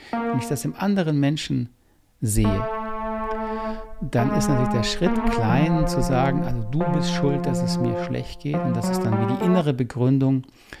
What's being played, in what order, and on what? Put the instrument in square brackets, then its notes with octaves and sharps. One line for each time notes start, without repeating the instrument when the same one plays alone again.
[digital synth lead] A#3
A3
G#3
A#3
A3
A#3
F3
F3
F3
F#3
G3
A3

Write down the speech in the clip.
wenn ich das im anderen Menschen sehe, dann ist natürlich der Schritt klein zu sagen, also du bist schuld, dass es mir schlecht geht. Und das ist dann wie die innere Begründung,